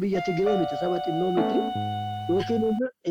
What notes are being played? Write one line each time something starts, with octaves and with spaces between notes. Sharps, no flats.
F5
D5 F5 F#5
A3 B3 C#4
G#2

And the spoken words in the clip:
biyya Tigiree miti saba xinnoo miti yookiin